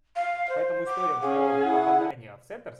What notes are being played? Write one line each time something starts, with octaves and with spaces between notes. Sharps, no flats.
F5
C5
F#5 D6
C#4 G#4 F5
E4 F#5